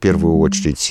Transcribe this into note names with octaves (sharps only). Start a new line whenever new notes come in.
G3
G3